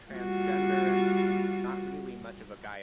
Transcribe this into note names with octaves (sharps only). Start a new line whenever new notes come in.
G3 F4 F#4